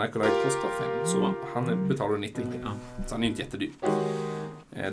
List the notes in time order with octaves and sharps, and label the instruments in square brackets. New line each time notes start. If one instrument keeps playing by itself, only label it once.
[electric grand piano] F4 G4 A#4
[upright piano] B2
D#3 G#3 D#4 F#4 G4 C#5